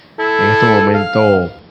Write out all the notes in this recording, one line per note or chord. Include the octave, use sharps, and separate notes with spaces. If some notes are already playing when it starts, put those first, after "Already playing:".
E4 A4
F5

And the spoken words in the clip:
en este momento